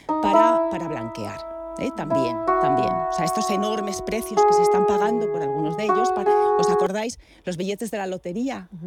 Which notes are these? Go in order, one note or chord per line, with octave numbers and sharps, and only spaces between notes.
D#4
D#4
E4
E4
F#4
G#4
F#4
G#4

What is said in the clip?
para, para blanquear. ¿eh? También, también. O sea, estos enormes precios que se están pagando por algunos de ellos. ¿Os acordáis los billetes de la lotería